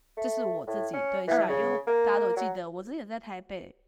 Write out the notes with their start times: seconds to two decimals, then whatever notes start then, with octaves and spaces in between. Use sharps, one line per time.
0.17 A3
0.67 A2
0.93 C#4
1.28 E3
1.49 C#3
1.87 A#3
2.36 F#3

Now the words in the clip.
这是我自己对下雨，因为大家都记得我之前在台北。